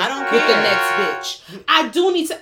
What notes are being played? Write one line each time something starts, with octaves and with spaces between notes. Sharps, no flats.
F4 F#4 A#4 C#5 G5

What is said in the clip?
I don't care. with the next bitch. I do need to.